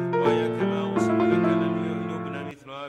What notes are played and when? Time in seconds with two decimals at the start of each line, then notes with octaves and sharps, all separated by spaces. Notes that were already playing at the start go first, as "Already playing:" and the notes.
Already playing: C3 F3
0.13 A#4
0.25 A#2 A4
0.60 G3
0.96 A2 F4
1.09 E4
1.20 F4
1.32 F3
1.44 E4